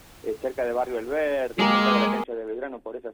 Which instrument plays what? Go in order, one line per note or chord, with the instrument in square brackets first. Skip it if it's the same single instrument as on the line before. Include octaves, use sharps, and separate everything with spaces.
[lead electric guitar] G#3 [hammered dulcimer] A#3 G4 G#4